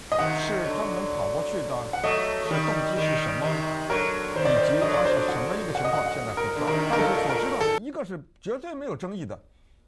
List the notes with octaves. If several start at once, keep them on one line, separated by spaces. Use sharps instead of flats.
D#5
C3 D#3 F#5
D3 F#3
F#5
F#3 A3 D#5
A3
D#3 G3
D#3 G3
C3 D#3
D3 F#3 A#4
D#3 G3 C5
D5
C5
D#3
D3 F#3 D#5
D5
C5
D5
F#5
F#5
D#5
F#5
F#5
A#4
D3
C3 D#3 A#4
G2 A#4
A2 A4
A#2
A#4
A4